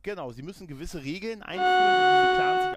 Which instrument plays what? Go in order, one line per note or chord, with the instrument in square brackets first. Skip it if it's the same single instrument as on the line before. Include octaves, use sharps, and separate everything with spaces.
[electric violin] F#4 F#5